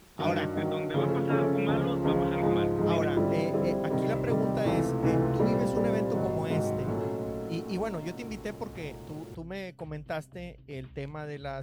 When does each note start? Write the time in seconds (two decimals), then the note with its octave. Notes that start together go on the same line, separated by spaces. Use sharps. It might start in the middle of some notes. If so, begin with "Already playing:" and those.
0.19 G2 D#3 F#3
0.56 G2 D#3 F#3
0.94 C#3 F3 A3 C#4
1.30 C#3 F3 A3 C#4
1.68 C#2 C#3 F3
2.04 C#2 C#3 F3
2.42 G#2 F3 G#3
2.79 G#2 F3 G#3
3.16 D3 G3 C4 E4
3.53 D3 G3 C4 E4
3.90 C3 D#3 G3
4.28 C3 D#3 G3
4.64 C#2 C3 E3 A3
5.02 C#2 C3 E3 A3
5.39 A#2 G3 C4
5.76 A#2 G3 C4
6.14 G#2 D#3 F#3
6.50 G#2 D#3 F#3
6.87 A#2 F#3 A3 C#4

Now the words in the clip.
Ahora- donde, donde va a pasar algo malo, va a pasar algo malo. Ahora, eh, eh, aquí la pregunta es, eh, tú vives un evento como este, y, y bueno, yo te invité porque tú, tú me comentaste el tema de la